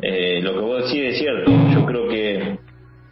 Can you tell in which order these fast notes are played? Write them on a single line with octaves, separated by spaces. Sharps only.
C#4 A#2 E3 D3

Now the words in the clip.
Eh, lo que vos decís es cierto. Yo creo que